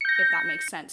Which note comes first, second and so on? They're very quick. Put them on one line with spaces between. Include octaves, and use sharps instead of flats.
C#7 G6 A#6